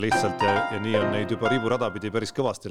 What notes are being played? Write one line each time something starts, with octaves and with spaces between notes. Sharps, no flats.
C3 F3 C4 G5
A#5
G5
F5
C5
C3 F3 C4 D#5
F5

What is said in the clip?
lihtsalt ja, ja nii on neid juba riburada pidi päris kõvasti